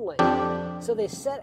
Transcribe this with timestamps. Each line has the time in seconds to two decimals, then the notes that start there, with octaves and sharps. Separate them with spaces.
0.19 F2 D4 G4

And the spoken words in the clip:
land. So they set